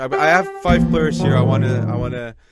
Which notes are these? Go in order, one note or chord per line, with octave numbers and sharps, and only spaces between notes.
G4
E3 F3 A#3
A2 D#3 F#3